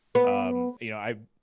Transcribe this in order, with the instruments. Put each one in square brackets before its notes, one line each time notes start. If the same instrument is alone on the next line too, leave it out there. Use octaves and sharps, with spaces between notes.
[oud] B3